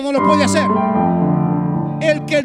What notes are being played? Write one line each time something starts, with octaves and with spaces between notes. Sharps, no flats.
G2 C6
G2
C6
A3
G5
F2 G5
D3
D3
A2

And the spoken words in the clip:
no lo puede hacer. El que